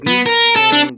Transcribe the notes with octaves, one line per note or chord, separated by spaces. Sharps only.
B3
A#4
A4
D4